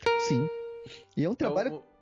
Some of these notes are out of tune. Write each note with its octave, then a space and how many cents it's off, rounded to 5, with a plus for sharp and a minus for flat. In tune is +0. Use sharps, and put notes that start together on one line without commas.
A#4 +0